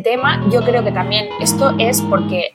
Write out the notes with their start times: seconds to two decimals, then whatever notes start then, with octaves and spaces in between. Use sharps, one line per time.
0.17 C#5
0.22 E2 B2 G#3 B4
0.42 C#5
0.61 E5
0.81 G4
1.01 G#4
1.20 G#4
1.31 B4
1.39 G#2 E3 A#3 A#4
1.59 A#4
1.78 G#4
1.98 A#4
2.17 G#4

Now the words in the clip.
tema. Yo creo que también esto es porque